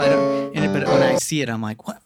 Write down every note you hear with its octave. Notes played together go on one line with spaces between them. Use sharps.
C#3 A3 C#5
G2
A2 D3 F3 F#3 A3